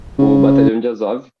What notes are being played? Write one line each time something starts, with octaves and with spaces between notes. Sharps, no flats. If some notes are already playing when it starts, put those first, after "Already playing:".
C#3